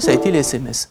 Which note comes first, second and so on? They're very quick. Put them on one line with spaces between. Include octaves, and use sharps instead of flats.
E4 A4 D5 F#4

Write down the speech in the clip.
Ça a été les SMS.